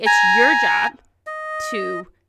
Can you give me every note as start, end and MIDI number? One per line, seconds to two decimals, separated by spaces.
0.06 0.87 80
0.06 0.87 82
1.27 2.00 75